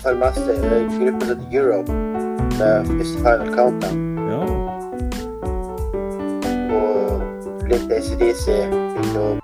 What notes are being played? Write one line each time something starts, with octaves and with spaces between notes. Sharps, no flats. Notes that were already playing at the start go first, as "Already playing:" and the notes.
G4
C#4
A3
A3
F#4
B2
D4
A3
F#4
B2
E3
E3
D4
A3
E3
E3
A4
F#3
F#4
B3
A4
F#3
A4
G3
D4
B3
A4
G3
B4
G3
E4
C#4
B4
G3
G4
A2
D4